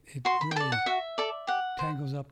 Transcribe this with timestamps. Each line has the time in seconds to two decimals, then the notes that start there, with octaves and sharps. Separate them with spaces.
0.25 F#4 C6
0.41 B5
0.51 G5
0.56 A4 D5 A5
0.72 F#5
0.86 F#4 E5
1.18 A4 D5
1.47 G4 F#5
1.79 C5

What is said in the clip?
it really tangles up